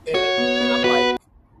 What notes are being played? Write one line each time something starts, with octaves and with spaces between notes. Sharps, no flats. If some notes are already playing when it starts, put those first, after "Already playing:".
F#4 C#5
B3
B3
F#4 B4